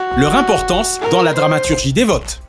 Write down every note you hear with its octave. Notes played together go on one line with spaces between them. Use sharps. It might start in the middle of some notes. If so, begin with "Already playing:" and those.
Already playing: F#4
A#4
C5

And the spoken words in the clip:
leur importance dans la dramaturgie des votes.